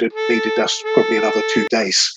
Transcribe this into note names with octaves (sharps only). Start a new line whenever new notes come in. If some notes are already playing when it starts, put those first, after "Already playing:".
A4
A4